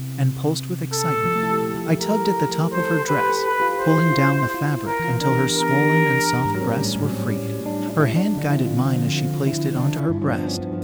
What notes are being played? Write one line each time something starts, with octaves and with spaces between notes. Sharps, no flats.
A4
A#4
C5
B4
B4
C5
A#4
A#4
A#4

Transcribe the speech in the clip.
and pulsed with excitement. I tugged at the top of her dress, pulling down the fabric until her swollen and soft breasts were freed. Her hand guided mine as she placed it onto her breast,